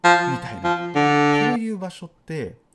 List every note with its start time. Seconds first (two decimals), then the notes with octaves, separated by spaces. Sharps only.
0.04 F3
0.64 F3
0.96 D3